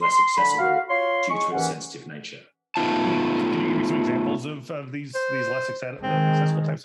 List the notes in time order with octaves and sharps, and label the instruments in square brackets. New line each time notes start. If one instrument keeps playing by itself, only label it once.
[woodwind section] C6
D3 B5
F#4 F5
F4 C#5 C6
G#3 C#6
D#2 G#2 E3 C#4 F#5
[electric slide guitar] A3 B3 D#4 F4 A5
[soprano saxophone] C5
[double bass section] D#3 G#3 [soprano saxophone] C4